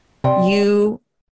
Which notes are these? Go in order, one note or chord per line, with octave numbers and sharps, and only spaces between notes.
C3 D5 G5 C6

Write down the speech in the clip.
you